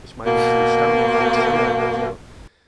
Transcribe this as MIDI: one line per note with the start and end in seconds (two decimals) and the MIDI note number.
0.24 2.08 47
0.24 2.08 58